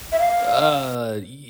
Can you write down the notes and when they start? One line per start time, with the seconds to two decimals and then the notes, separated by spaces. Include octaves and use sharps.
0.12 E5
0.20 F5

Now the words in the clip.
uh,